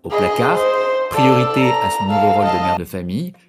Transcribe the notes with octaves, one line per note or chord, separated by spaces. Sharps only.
G#4 D#5
C5
A4 D5
A#5
A4 F5
D#5 A5